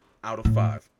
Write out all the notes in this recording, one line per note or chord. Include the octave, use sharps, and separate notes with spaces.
A2